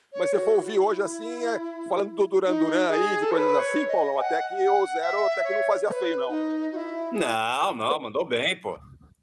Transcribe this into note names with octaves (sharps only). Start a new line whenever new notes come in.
C#5
F#4
F#4
E4
D#4
G#4
A4
C#5
B4
C#5
D#5
G#5
F#5
F#5
E5
C#5
C#5
B4
D#4
F#4
E4
G#4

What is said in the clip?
Mas se for ouvir hoje, assim, é, falando do Duran Duran aí, de coisas assim, Paulão, até que o Zero até que não fazia feio, não. Não, não, mandou bem, pô.